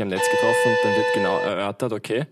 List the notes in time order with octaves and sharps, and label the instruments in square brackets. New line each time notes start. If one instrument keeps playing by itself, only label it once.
[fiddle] B4 A5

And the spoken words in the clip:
am Netz getroffen und dann wird genau erörtert, okay,